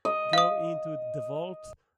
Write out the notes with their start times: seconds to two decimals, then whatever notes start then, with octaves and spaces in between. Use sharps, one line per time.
0.05 D#5
0.33 F5 D#6